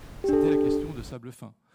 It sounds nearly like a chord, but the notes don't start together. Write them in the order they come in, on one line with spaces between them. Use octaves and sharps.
G4 D4 A4